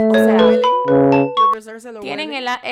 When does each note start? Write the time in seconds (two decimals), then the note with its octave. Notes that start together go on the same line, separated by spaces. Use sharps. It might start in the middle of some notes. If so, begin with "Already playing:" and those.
Already playing: A3 E5
0.14 C#5
0.39 B4
0.64 B5
0.88 C#3 B4
1.12 A5
1.37 C#6